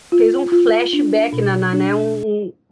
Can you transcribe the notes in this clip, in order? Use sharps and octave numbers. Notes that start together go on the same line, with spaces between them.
F4
F4
D4
B2
D4